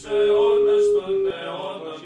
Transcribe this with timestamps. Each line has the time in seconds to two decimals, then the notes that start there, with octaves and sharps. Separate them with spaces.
0.09 G#4
1.07 G4